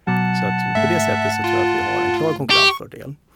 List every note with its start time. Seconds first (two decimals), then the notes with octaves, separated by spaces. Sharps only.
0.07 B2 F#3 F#5 A5
0.75 G#2 A3 E5
1.44 F4
2.51 G4 C#6